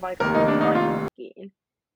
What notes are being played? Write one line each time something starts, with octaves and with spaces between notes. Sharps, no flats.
F1 D#2 D#3 A#4
D#4
D4
D#4
F4